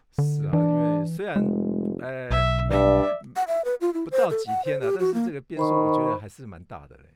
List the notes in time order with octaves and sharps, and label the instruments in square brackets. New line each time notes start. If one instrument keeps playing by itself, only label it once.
[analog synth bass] D3
[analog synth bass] E3 [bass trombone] D4
[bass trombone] F1 [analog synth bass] G#3
[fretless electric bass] B1 [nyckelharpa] E5
[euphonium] G2 [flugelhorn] D5 [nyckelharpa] E5
[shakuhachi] F#5
E5
B4
F4
E4
C5
A4
F#5
C5
G4
F#4
A#3
[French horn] D#3 [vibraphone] C5 B5 C#6